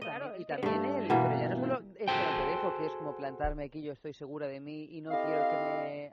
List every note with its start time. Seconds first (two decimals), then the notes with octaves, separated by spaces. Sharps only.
0.01 D#5
0.63 G2 A3
1.10 B2 E3 A#3
2.08 F#4 G#4 A4 C5 G5
5.09 C4 E4 G4 A4 D#5 F5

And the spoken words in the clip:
y claro, también, y también el, pero ya no solo esto no te dejo, que es como plantarme aquí, yo estoy segura de mí y no quiero que me